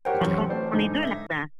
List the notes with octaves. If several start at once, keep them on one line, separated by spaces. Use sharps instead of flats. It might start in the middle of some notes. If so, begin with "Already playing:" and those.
G4 A#4 C5 C#5 F#5 G5
E3 F#3 C4 C#4 C#6
A1 C5 D5
G#2 D3 D#4
E5 G#6 A#6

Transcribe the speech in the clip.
Parce qu'on est deux là-dedans.